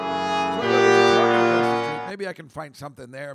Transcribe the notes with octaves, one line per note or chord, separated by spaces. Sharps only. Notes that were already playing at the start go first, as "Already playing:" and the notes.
Already playing: F#2 C#3 E3 A3 G#4
A#2 F#3 B3 G4
F4
C#4